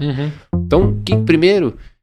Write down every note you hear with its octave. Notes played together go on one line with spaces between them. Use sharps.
F2 F3
G#2 G#3
A2 A3